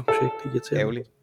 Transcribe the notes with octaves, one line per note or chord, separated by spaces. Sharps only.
A4